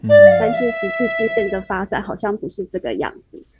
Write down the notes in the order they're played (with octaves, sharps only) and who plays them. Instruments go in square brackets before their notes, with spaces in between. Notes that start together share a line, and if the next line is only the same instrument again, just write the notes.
[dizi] D5
F#5
F5
E5